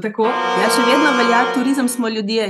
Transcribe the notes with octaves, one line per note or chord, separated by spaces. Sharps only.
F3 F#3 A#3 B3 A#4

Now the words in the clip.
tako. Ja, še vedno velja, turizem smo ljudje